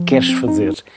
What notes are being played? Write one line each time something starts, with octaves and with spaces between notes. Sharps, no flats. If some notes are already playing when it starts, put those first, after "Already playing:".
Already playing: F3
C4
C4
D#4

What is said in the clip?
queres fazer